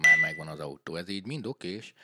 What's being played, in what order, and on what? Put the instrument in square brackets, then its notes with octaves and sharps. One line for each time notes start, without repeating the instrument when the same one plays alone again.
[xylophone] B6